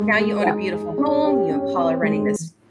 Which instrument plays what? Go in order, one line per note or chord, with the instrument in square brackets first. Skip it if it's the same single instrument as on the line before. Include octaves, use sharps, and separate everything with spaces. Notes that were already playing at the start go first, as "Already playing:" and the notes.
Already playing: [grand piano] G#3
G#4
D#4
G#4
C#4
G4
C#4
C4
G#3